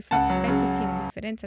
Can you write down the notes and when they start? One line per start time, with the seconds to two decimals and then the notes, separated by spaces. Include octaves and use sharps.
0.11 C#2 F#5 A5
0.30 F#3
0.48 C#3